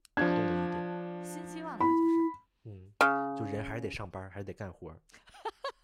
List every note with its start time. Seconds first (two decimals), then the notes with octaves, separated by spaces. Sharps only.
0.17 F3 D4 G#6
1.81 E4 B5
3.01 C#3